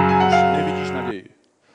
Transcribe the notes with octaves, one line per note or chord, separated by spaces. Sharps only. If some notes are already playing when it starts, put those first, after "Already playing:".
Already playing: F#2 C#3 F#3
G#5
F#5
F5